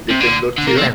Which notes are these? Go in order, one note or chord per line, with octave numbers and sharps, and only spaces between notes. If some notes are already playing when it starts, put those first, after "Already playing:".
C3
D3
D3
A#3
C4